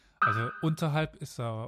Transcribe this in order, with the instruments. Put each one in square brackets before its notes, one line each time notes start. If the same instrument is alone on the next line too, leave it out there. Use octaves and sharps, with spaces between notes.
[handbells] D#6 E6 F#6 G6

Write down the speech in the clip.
Also unterhalb ist,